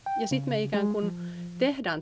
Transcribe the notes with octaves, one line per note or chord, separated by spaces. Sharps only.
G5
C#3
G#3
F3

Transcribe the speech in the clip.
ja sitten me ikään kuin tehdään